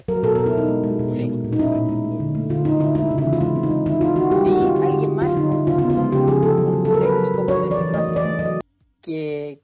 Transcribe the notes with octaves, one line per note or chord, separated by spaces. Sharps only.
F#3 A#4
B2 A4
A#4
B2
E4
B2 D#4
G#3
G#3
B2
A#2
G#3
A#2
D#4
C#4 E4
A#2
G#3
A3
D3
A3
D3 F4
A3 D#4
D3 E4
G#3 E4
C#3
E4
E3
F4
G#3 E4
C4
D#4
G#3
D#3 E4
D#4 F4
D#3 F#4
G3 G4
D#4 F#4
C4 F4
D3 G4
D3
D3
F#3 F4
D3 D#4
D3 E4
C#3 F4
F4
B3
F4
G#3
C#3 G4
F3 G#4
F3 A4
F#3
F#3
F#3 A4
A#4
F#3 B4
F#3
F#3
D4 C#5
E3
D5
E3
A3 D#5
E3
D5
A3
F#3 D#5